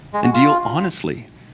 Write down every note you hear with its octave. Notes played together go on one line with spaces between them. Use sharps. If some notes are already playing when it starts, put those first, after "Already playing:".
G#3
F#4
F4